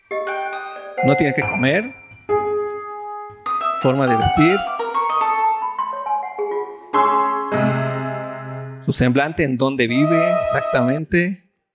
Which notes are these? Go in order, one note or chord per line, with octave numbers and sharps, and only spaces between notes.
G4 D#5
G5 F#6
D#6
D5
C5 F#5 A5
D7
G#4
D#6
E5
F5
G4
F#5
E5
F5
D6
A#4
C#6
D#5
A4
B5
C6
C#5
G#5
F#5
G#4
F4
C#4 G#4 C6 C#6 E6
C3 G#3
D#5 E5